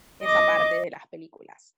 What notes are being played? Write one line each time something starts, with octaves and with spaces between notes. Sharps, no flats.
D#5 D6